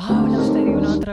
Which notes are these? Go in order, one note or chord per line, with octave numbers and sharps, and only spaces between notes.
D2 D3 A3 C4 G4
A2 A3 C4 D#4 A#4
D#2 D#3 G3 D4